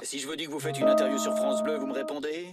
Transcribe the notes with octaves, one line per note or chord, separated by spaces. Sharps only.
C#3
A3 D#4 E5